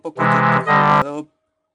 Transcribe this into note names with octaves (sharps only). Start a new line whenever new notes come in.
C3 E3 G#3
D3 G3 D#5